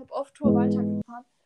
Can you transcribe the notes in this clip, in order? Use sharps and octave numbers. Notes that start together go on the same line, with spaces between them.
G#2 E3 G#3 B3